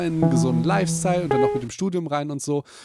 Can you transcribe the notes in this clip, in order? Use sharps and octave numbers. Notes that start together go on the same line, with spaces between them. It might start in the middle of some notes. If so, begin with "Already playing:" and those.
E3
G#4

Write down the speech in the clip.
in einen gesunden Lifestyle und dann noch mit dem Studium rein und so.